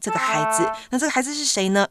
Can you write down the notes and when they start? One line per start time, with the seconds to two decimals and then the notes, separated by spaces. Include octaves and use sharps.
0.09 A4
0.18 C4
0.27 A3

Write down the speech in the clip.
这个孩子。那这个孩子是谁呢？